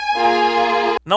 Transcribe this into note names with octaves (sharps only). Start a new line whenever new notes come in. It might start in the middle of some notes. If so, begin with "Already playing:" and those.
Already playing: G#5
A#3 F4 G#4